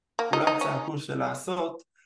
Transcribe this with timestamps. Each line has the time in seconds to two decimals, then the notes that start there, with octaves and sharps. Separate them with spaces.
0.19 A#3
0.33 D#4
0.47 D#4
0.61 C#4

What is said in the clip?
כולם צעקו של לעשות,